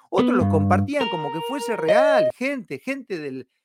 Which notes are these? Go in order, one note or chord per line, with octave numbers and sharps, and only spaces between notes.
B3
G2
A#4
D#5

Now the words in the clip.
Otros los compartían como que fuese real, gente, gente del,